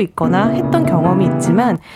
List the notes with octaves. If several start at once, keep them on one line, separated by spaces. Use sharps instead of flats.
C#3 B3
A#2
E4
A#2
C#3
B2
D3 E4
C#3 E3
G3 B3
A#3 B3